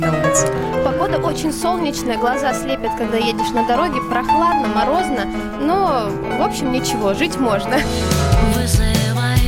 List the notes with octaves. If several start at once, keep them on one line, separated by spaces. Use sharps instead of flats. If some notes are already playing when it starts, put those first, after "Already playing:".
E2 E5
D#5
D#3 C#5
C3 D#5
E2
A4
E2 C5
D#3
C3
E2
A2
A3
E3
A2
A2 A4
A3 C#5
E3 E5
A2 E5
A2 A5
G#3
E3 G#5
A2 A5
A2 A5
G#3 C6
E3 C#6
A2 C6
A2 A5
A2
G#5
G#3
G#5
G#3
A2 F#5
A2
G#3
G#3
E2
E3
C3
A3
F#5
E2 G#5
E3
F#5
C3 F#5
G#5
A3
E2
F#3
C#3
A3
E2
F#3
C#3
A3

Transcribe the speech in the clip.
на улице? Погода очень солнечная, глаза слепят, когда едешь на дороге, прохладно, морозно, но, в общем, ничего, жить можно. Вызывай